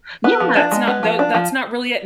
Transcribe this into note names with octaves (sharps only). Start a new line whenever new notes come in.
B3
F3
D4
G#3
B3
F3
D4
F3